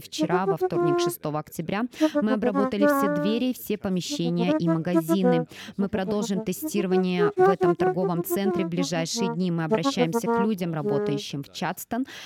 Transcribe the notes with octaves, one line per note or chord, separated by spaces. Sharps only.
D#4
F#4
G4
F#4
F4
D#4
D4
C4
B3
C#4
C4
D4
C#4
D4
D4
B3
A#3
D4
D#4
E4
E4
E4
B3
A#3
A3
A3
A#3
A3
D#4
F4
F#4
G#4
F#4
G4
F#4
F4
F4
F#4
G4
F4
F4
F#4
F4
E4
C#4
C4
A#3
A3
C#4
B3
A#3
A#3
G#3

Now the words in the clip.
Вчера, во вторник, 6 октября, мы обработали все двери, все помещения и магазины. Мы продолжим тестирование в этом торговом центре в ближайшие дни. Мы обращаемся к людям, работающим в Чадстон,